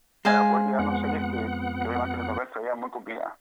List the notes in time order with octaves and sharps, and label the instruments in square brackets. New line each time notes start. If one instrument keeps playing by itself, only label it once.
[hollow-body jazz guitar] G#3 [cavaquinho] C5 F5 G#5
[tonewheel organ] F2 B3 F#5